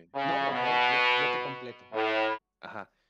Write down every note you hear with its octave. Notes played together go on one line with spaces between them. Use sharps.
C#3
B2
A2